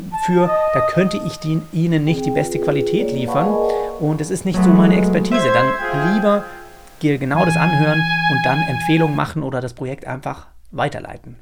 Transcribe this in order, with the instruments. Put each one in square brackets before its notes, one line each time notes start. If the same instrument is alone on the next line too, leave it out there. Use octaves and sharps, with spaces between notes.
[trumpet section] A5
D#5
[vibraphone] C4 G#4 G5
F4 G#4 B4
A#3 C#5 D5
B4 F5 F#5 A5 B5 C#6
G#4 A#4 D5 D#5 G#5
[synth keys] F#3 A3 B3 [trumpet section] G#3
[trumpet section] C5 [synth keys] E5 G#6
[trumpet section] F4 G#4 G5
[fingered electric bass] E3 [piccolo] G#5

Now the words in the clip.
für, da könnte ich die, Ihnen nicht die beste Qualität liefern und es ist nicht so meine Expertise, dann lieber dir genau das anhören und dann Empfehlungen machen oder das Projekt einfach weiterleiten.